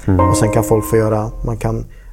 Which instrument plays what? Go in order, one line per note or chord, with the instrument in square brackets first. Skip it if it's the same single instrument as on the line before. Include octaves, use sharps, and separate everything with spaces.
[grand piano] D#4 C5 A#5 C6